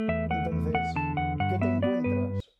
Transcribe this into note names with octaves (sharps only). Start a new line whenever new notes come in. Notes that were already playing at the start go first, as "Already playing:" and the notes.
Already playing: A3
E2 E5
A3 F#5
E2
E2 F#5
D3 A5
E2 F#5
G2 F#5
B3 E5
B3 D5
G2 B4